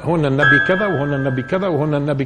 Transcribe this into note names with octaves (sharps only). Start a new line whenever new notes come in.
E6 G6 G#6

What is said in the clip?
هنا النبي كذا وهنا النبي كذا وهنا النبي